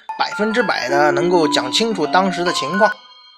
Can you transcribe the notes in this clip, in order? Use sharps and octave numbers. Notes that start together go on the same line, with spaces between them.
A5
F6
G#6
F4
D4
B5
C#4
F5
C6
F#6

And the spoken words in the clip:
百分之百的能够讲清楚当时的情况。